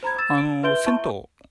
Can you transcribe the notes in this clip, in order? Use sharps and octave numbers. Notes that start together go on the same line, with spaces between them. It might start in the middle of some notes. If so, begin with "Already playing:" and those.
C5 A#5 B5 G#6
E6 A6 E7
D7
B4 E5 C6 G6 D7 G7
E4 E5 A5 C#6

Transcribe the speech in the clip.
あの、銭湯